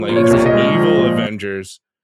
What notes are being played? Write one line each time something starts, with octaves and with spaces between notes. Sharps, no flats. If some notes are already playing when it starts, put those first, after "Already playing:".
Already playing: F3
A#2
C#5
C2
D#5
G#3
F3
A#2